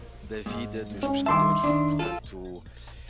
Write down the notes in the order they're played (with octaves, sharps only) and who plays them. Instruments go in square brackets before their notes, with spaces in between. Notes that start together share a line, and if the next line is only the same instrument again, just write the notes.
[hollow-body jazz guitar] G#2
[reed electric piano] C#4
[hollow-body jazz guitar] G2 D#3 A5 [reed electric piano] E5 C6 D6
[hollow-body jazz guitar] D#3 D4
F4 A4